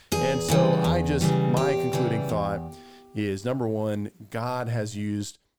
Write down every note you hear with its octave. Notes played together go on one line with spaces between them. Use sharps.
E2 G#4
C#3 E3 G3
E2
C#3 E3 G3
E2 G4
C#3 E3 G3
E2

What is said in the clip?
And so I just, my concluding thought is number one, God has used